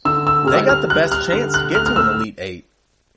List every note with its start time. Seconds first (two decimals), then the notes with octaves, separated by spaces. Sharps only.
0.05 D3 E6
0.27 E6
0.47 G3 F6
0.69 F6
0.90 G3 F#6
1.12 F6
1.33 D3 F6
1.54 F#6
1.75 A3 F6
1.86 F6
1.96 E6